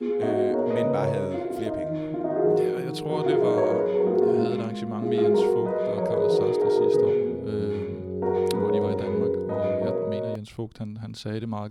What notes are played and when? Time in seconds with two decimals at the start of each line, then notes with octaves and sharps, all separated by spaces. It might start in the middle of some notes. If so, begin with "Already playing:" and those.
Already playing: B3 F4 G#4
0.22 D#4 F#4
0.54 B3 A#4 C#5
0.70 B4 D#5
0.86 C#3 B4 D#5
1.02 A#4 C#5
1.34 F4
1.50 F4
1.66 D#4
1.82 D#3
2.14 D#3 F4
2.24 D#4 F#4
2.35 F4 G#4
2.46 F3 F#4 A#4
2.78 D#3
3.09 F3 F#4 A#4
3.26 F4 G#4
3.42 F#3 D#4 F#4
3.54 B4
3.57 A#4 C#5
3.73 F#3 G#4 B4
3.85 G#4 B4
3.95 F#4 A#4
4.06 A#3 F4 G#4
4.15 F#4
4.22 F4
4.38 G#3 F4
5.01 F4 G#4
5.18 F4 G#4
5.34 F#3 F#4 A#4
5.66 F#3 B4 D#5
5.87 D#5
5.98 F3 A#4 C#5
6.13 G#4 B4
6.30 D#3 F#4 A#4
6.50 G#4
6.61 F#4 A#4
6.72 A#4
6.78 G#4 B4
6.93 B2 G#4 B4
7.26 F2
7.58 F#2
8.22 F#4 A#4
8.53 G#2 G#4 B4
8.69 C#5
8.82 F#2 B4
8.94 A#4
9.06 G#4 B4
9.18 F#2
9.49 F#2 B4 D#5
9.81 B2 A#4 C#5